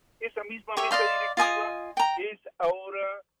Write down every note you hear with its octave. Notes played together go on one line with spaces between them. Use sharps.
G4 C#5 E5
D5 D#5 F5 C6
F4 D#5 G#5 D#6
G5 A#5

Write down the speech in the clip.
esa misma mesa directiva es ahora